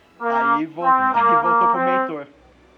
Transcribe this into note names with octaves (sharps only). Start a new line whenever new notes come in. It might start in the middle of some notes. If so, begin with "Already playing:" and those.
A#3
C4
A#3
A#3
C4